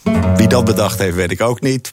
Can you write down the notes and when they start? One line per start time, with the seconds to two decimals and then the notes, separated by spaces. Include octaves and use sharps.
0.06 A3
0.14 F2
0.22 F#2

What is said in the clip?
Wie dat bedacht heeft, weet ik ook niet.